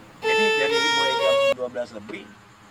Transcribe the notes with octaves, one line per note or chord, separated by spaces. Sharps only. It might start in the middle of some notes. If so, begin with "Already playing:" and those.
A4
A#4
C#5